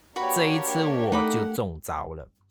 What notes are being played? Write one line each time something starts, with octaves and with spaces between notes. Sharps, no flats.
A#3 D4 F#4 G4 A#4 B4 C#5 B5
A3 D#4 F#5 B5 D6